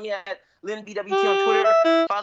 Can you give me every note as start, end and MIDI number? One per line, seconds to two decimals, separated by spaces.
1.12 1.60 67
1.64 1.81 76
1.84 2.02 64